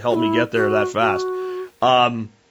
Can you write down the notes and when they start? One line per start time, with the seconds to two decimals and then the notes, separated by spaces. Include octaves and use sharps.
0.10 F#4
0.15 E4
0.55 F#4
1.00 F#4